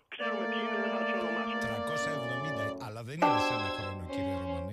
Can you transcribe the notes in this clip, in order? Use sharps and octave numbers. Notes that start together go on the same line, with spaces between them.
A3 A#3 D5
F#2 A2 C#4
B2 D4 G4 C5 E6 G#6
C#4 C5